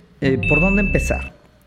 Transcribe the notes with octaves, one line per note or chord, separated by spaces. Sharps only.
G2 F3
D#1 F3 B3 E7
C2 C3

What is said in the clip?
eh, por dónde empezar